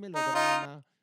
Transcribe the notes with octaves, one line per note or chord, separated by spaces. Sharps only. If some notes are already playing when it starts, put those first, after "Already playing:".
D#4
D#4 F4